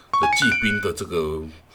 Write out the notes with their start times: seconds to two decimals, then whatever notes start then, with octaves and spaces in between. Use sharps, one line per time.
0.13 C#6
0.23 G#5
0.33 C#7
0.42 F#6
0.52 D7